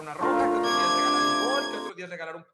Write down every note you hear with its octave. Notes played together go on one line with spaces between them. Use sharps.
F#2 A#2 A3 D4 F4 A#4 F5
C3 D4 D6 G#6